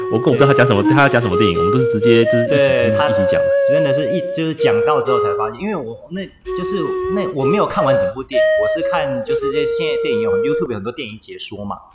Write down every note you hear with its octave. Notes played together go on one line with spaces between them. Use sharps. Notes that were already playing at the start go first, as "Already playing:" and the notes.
Already playing: F#4
A#4
G#4
F#4
D#4
G#4
F#4
F#4
G#4
G#4
A#4
A#4
D#5
C#5
A#4
G#4
F#4
G#4
D#5
C#5
D#5
C#5
A#4
G#4
A#4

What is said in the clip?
我根本不知道他讲什么，他要讲什么电影，我们都是直接就是一起听一起讲了。真的是一就是讲到之后才发现，因为我那就是那我没有看完整部电影，我是看就是这现在电影有很 YouTube 有很多电影解说嘛，